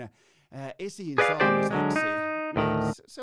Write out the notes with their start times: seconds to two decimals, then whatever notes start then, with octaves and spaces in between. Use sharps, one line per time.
1.18 G#4 B4 D5 D#5 F5
1.40 D#3 G#3 C4 G4 C5 D5
1.71 D3 F#3 G#3
1.96 D#4
2.56 D2 A2 D#3